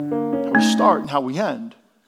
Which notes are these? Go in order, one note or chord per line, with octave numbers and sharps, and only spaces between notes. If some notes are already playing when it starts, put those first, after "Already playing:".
Already playing: D3
A#3
C#4
A3 D#4
D#4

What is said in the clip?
How we start and how we end